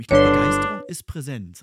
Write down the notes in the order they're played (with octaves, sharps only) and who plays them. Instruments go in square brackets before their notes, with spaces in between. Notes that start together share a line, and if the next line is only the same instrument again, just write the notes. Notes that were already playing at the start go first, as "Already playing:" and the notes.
[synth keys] G1 D3 C6 [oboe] D4 [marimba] B4 C#5